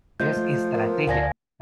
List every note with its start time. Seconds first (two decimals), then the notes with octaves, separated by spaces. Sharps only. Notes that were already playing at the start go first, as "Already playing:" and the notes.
0.20 F3 A3 F4 D#5 E5 G6
0.37 A3
0.75 B3 A#4
1.07 D2 D5 F5 F#5 G#5 A5 A#6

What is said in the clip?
es estrategia.